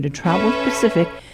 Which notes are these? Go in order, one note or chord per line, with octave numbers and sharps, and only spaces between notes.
C#4 A4 B4 E5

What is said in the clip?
to travel the Pacific